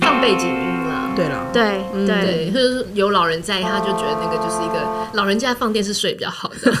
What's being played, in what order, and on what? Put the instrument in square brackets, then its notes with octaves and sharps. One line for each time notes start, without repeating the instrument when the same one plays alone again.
[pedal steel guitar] C4 F4 F#4 A4
[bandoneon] F3 A3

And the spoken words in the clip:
放背景音了。对了，对对，或者是有老人在，他就觉得那个就是一个老人家放电视睡比较好的。